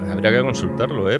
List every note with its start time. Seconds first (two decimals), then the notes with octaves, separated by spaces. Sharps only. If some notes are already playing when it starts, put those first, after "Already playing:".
Already playing: G#2 E3 G3
0.43 D2 C#3 F3